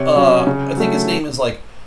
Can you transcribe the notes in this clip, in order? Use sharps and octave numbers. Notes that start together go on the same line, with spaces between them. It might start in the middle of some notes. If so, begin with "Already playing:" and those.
Already playing: C3 C#5
F#3 C#4
C#3
F#3 A3